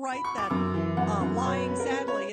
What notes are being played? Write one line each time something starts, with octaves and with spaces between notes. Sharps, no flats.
B5
C#6
D6
F#2 E6
E3
F#2 F#5
F#2
B2 C#5
B4
C#4 B4
A#4
C#4 B4
C#5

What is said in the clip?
right that uh, lying, sadly,